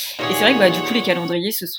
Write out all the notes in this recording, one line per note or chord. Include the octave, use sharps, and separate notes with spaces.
D#2 A#2 E3 G#4 C#5 F#5